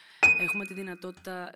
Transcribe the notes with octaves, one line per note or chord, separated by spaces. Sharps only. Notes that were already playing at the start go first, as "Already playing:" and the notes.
D#7